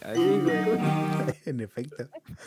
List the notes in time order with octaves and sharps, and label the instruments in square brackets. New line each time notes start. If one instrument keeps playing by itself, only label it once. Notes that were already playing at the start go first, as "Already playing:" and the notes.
[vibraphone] D4 D#4 F#5
[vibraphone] F#3 F#5 [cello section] D#4
[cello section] D#3 G4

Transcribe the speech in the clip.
Así Sí, dijo. güey. En efecto.